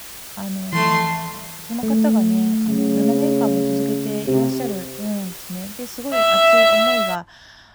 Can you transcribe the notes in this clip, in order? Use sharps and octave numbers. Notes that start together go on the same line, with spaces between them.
E3 A3 C6
A3
C#3
C3
E5